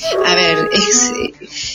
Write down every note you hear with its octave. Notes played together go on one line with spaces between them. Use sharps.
E5
F#4
G#4
B3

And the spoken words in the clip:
a ver, es,